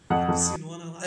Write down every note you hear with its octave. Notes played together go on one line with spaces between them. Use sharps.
F2 F#5
F2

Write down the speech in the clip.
A piscinona lá.